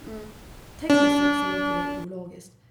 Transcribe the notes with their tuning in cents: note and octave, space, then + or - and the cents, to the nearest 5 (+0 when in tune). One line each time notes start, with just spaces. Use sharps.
D4 -35